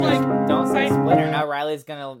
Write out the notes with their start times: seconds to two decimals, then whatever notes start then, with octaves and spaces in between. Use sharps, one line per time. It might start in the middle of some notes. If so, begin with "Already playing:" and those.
Already playing: C#3 F5
0.09 C4
0.30 G#3
0.50 C4
0.70 G#3
0.90 C#3
1.11 D#3 F5